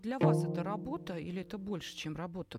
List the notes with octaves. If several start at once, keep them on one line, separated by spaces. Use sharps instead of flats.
D#3 F3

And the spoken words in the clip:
для вас это работа или это больше, чем работа?